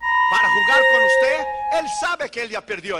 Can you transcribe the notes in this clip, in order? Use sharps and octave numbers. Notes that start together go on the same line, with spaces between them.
A#5 B5
C5
G#5